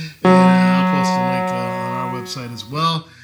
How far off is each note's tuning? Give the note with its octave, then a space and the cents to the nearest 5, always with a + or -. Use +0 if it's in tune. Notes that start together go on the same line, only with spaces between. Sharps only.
F#3 -10